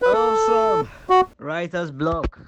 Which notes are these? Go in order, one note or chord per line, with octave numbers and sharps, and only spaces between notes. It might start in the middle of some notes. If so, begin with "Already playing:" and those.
B4
A4
F#4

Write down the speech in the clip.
Awesome. Writer's block.